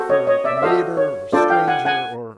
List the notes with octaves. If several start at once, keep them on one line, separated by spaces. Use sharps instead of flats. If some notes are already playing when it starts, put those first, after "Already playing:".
Already playing: F#4 A4 C5
C#5 D#5
C#5 D#5
D5 E5
E5
F#4 A4 C5 D#5 F5
C#5
D4 F4 A4 C5 D5
F5 G5
F#5 G#5
F#5 G#5